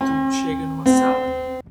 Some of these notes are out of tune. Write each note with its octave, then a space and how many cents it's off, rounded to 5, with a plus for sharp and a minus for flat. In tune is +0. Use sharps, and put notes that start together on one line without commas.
C4 +45
C4 -30